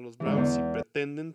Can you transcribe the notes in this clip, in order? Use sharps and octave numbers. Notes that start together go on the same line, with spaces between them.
E3
G#2
D3
E2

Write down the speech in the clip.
los Browns. Si pretenden